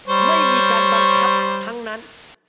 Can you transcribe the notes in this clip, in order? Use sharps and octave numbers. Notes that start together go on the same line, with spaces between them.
G3 C5 C#5